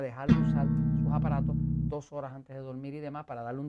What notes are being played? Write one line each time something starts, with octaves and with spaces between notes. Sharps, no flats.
B1 D#3 A3 A#3